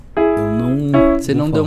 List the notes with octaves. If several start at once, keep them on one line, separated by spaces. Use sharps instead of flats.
E4 G#4
C#4 E4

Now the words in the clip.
Eu não. Você não deu falar.